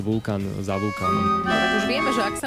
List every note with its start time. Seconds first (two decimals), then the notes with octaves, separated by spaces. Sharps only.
0.70 C#5
1.04 F2 G#3 G4 D#6
1.46 A3 C4 F#4 D5 E5 G5
1.98 E4 G#4 E5 C#6 D#6